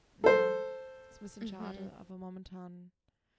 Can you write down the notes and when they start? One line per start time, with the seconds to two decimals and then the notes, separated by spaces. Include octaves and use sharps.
0.24 A4 C5